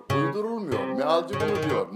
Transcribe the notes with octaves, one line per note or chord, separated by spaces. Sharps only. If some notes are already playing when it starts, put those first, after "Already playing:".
C#3
C3
C#3
D#3
C#3
D#3
C#3
D#3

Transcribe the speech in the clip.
Uydurulmuyor. Mealci bunu diyor.